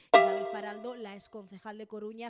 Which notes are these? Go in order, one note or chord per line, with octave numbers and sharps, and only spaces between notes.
G4 E5 F5